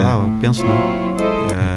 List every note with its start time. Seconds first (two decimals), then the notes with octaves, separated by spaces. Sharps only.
0.18 A2
0.58 F#3 A#3 C4 E4 F4 C#5
1.17 G#3 E4 A4 C5 D#5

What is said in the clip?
lá, penso, né? É...